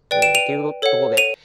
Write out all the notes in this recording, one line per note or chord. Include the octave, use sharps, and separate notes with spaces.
B4 D5 G5
D7 E7
D#7 F7
A4 C#5 F#5
D#7 F7